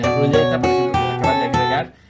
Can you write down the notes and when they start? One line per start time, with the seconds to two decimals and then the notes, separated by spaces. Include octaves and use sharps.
0.03 B2 D5
0.33 B2 C#5
0.63 C#4 F#4
0.94 B2 G4
1.23 C#4 A4
1.53 B2 A4